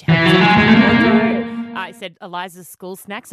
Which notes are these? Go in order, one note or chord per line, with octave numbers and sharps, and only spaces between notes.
E3
F#3
G#3
G#3
A3
A#3
A#3